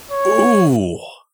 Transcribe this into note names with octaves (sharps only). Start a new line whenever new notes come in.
C#5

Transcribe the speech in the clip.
ooh.